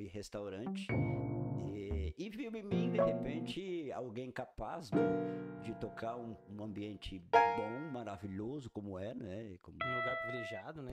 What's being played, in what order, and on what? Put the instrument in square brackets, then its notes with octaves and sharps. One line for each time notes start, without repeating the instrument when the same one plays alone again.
[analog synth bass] G3
[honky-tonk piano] G1 C#2 C#7 [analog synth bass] A#2
[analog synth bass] D#2
[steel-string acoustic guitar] B2 F3 A#3
[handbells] C#5 E5 C#6
[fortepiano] B1 D3 A#4
A#4 F5 G#5
[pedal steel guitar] E5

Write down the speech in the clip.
e restaurante. E, e viu em mim, de repente, alguém capaz de, de tocar um, um ambiente bom, maravilhoso, como é, né? Como Um lugar privilegiado, né?